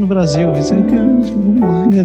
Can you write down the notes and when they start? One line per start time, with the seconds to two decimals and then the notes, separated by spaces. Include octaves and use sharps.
0.23 B4 D5
0.34 C5 E5
0.41 F#4
0.46 E4 G4
0.58 D4 F#4
0.69 A3 C4
0.81 B3 D4
0.92 C4 E4
1.62 F#4 A4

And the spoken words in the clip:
no Brasil. Isso é que eu vou morrer